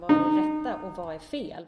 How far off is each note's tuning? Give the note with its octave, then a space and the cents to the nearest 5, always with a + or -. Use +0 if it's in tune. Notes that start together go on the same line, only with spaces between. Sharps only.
D#4 -25